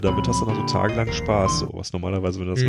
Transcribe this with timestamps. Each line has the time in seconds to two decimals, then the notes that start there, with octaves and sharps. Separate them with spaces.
0.07 C#2 A#2 F3 F#3 C4 B5
0.49 A#2 D3 G4
0.89 C#2 A2 D#5 C7
1.07 D#1 A#1 D#2 A#4
1.46 D3 E3 C6